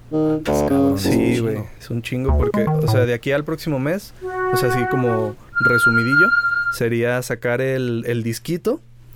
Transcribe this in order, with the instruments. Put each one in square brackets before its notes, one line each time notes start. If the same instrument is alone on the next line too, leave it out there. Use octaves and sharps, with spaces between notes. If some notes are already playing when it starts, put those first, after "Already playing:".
[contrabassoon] D#3
D2
C#3
F#1
[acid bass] D2
G#4
G#3
D#3
A2
[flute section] F#4
F6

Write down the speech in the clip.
Andas, cabrón. sí, güey, chingo. es un chingo porque, o sea, de aquí al próximo mes, o sea, así como resumidillo, sería sacar el, el disquito.